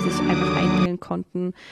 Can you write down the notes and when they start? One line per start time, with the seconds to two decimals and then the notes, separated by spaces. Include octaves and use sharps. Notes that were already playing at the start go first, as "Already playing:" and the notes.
Already playing: D#2 D3 F#3 D6
0.23 D#6